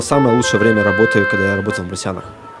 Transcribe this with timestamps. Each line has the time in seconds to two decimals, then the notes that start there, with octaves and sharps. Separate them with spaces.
0.12 A4
0.27 A4
0.43 C5
0.59 C5
0.74 C5
1.70 C5